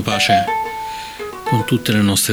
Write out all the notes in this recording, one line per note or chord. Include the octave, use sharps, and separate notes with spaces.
D5 F#5
C#5 F5
A4
A4
G#4
F#4
A4
B4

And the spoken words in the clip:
pace con tutte le nostre